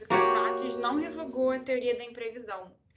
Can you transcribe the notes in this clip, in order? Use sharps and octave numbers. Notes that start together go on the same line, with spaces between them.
A#3 F#4 G4 C#5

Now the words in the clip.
e contratos não revogou a teoria da imprevisão.